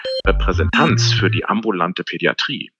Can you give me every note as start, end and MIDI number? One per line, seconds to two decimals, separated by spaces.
0.05 0.20 72
0.25 0.49 31
0.54 0.69 41
0.73 0.88 58
0.90 1.19 46
1.20 1.39 45